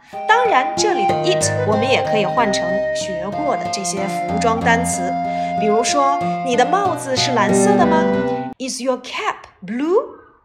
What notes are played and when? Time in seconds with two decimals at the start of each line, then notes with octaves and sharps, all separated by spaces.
0.13 G#3 G5
0.45 G#3
0.77 F4 G#5
0.93 G5
1.09 D#3
1.24 D#5
1.41 G#2 D5
1.57 B4
1.69 B4
1.72 C4 C5
1.89 C5
2.05 D#3 D#5
2.37 C3
2.69 D#4
3.01 D#4
3.32 F3 F5
3.65 F3
3.97 D3 F5
4.29 F2
4.56 G5
4.61 F2 F5
4.93 F2
5.24 G#3
5.57 G#3
5.89 F4
6.21 F3
6.53 D4
6.85 B2
7.17 B2 F5
7.38 D#5
7.49 G3
7.60 D5
7.80 D2 B4
8.13 C3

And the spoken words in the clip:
当然，这里的 it 我们也可以换成学过的这些服装单词，比如说，你的帽子是蓝色的吗？Is your cap blue？